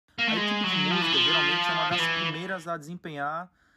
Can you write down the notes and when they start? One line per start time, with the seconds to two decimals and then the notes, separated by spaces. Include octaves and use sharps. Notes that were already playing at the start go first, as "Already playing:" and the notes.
0.19 A#3
0.27 A3
0.37 G#3
0.64 F#3
0.91 F3
1.02 E3
1.13 F3
1.92 F3
2.00 E3